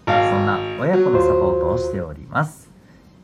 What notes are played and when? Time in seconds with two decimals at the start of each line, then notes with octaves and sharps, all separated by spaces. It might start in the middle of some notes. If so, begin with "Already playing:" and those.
0.07 G#1 F5
0.93 F#3
1.14 D#2 F4 C5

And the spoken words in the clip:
そんな親子のサポートをしております。